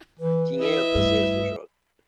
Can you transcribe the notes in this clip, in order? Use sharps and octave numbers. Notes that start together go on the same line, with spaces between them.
E3 B4
E4 D#5 E5
G2 A3